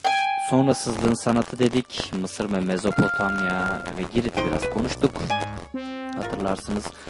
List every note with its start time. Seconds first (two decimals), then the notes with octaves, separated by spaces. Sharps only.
0.04 G5 G#5
2.91 F5
4.37 B1 D#4 C5 G5
4.62 B4
5.30 G#2 D5 G#5
5.74 C4
6.23 G#1 F4 A#4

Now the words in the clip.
sonrasızlığın sanatı dedik Mısır ve Mezopotamya ve Girit'i biraz konuştuk. Hatırlarsınız.